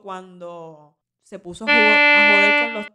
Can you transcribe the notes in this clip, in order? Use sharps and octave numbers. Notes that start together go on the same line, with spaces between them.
D4